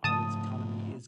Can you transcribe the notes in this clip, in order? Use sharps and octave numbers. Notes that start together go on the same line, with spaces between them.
G#2 C#3 F3 A3 A5 D#6